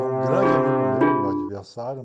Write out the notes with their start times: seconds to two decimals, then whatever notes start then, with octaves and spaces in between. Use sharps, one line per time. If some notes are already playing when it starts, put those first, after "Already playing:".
Already playing: C3
0.43 D4 F4 G#4
1.01 D4 F4 G#4